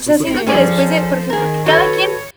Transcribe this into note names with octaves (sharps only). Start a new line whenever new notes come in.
F3 C#4 G#4 A4 C5 D5
D#3 G#4 A#4
F#4 A4 B4 C#5